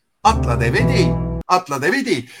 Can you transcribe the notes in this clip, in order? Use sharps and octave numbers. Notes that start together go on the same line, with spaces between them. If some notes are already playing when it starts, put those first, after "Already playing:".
D2 C3
B1 B2 E3